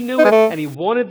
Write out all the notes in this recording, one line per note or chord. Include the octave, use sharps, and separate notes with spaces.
D#4
G#3
A3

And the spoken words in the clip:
knew it and he wanted